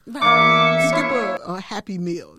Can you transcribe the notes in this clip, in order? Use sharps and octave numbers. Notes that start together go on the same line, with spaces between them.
E2 A#3 D4 E5 D6 C#7
E4 C#5